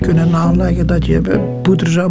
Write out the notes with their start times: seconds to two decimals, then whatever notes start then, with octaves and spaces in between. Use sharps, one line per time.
0.01 G#1 F#2 B2 C#4
0.44 B1 C4
1.33 B2 G#3 B3 C#4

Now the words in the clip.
kunnen aanleggen, dat je poeder zou